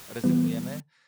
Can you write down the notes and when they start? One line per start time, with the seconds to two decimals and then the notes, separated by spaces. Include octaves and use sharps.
0.24 E3 G3 B3